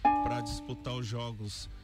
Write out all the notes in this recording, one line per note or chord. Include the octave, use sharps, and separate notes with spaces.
D4 G#5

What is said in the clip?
para disputar os jogos